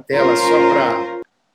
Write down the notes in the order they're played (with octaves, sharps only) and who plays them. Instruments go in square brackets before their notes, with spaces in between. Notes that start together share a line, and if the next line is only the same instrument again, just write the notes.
[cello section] C#4 F4 A#4 C5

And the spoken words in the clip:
tela só para